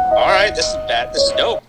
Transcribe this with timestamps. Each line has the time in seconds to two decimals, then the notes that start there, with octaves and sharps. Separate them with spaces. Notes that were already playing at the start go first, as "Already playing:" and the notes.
Already playing: F#5
0.11 D#5
1.17 C#5
1.35 D#5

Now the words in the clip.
"All right, this is bad. This is dope.